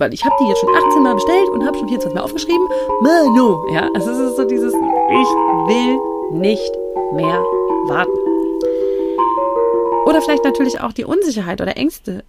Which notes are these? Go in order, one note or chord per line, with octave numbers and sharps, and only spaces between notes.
A#5
C#5 A5 B5
A#4
F#4 C6
B5
D4 A#5 C6
C#5
A#4
F#4
D4
D#4
C5
G#4
D#4
D#4 A5 B5
C5
G#4 A5 B5
D#4
D5 A#5 C6
B4
G4
E4
D5
B4
G4
E4
E4 A5
G#5
G5
B4 F#5 G#5
G#4 C6
E4 B5
A#5
E4 G5 A5
B4
G#4
E4
F#4
C#5
A#4
F#4
F#4 G5 A5
C#5
C6
A#4 A5 B5
F#4
E4 A5 B5
B4
G4
E4
E4
B4
G4
E4
F4 A#5 C6
C#5
A#4
F4
B5
F4 G#5 A#5
C#5
A#4
F4